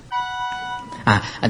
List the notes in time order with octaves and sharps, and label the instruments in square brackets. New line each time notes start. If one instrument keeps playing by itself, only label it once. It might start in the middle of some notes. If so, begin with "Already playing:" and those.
[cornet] F#5 [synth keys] B5